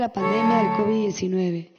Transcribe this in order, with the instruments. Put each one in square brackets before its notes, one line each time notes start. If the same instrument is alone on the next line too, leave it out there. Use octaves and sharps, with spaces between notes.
[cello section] D3 F#3 A3 A4 C#5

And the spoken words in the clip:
la pandemia del COVID-19.